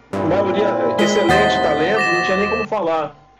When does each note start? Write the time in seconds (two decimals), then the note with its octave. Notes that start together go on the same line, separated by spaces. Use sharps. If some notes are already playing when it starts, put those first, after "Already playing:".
0.13 G2 A#2 C4 E4
0.99 G#3 B6 G7
1.29 D#2 A2 C3 C5 D#5 F#5 A6 B6
1.96 F#4 D6 A#6 E7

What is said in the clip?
maioria excelente talento, não tinha nem como falar